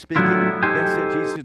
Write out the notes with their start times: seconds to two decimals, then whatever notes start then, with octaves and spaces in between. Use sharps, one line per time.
0.16 A2 F#3 B3 D4 E4 F4
0.63 D#4 G4 A4 C5 G5 G#5